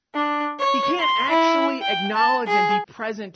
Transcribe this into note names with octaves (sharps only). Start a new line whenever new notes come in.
D4
C#5
C6
E4
G5
A5
G#4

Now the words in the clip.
He can't actually acknowledge and be present